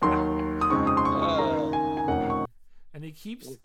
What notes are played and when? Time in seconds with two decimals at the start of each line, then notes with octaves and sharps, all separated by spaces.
0.02 D#2 D#3 F#3 C6
0.61 D#6
0.70 F2 C#3 G#3 C4 D#4 C#6
0.87 D#6
0.97 C6
1.05 C#6
1.22 C#6
1.38 F#2 D#3 A#3 D#4 A#5
1.73 G#5
1.97 G#5
2.08 F1 F2 D#3 A#3 C#4 F#5
2.30 C#6